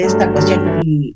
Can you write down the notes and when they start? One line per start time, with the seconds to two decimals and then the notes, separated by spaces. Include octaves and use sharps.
0.02 G2 F#3 A3
0.33 G2 F#3 A3
0.65 E3 A3 E4 A4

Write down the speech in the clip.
esta cuestión y,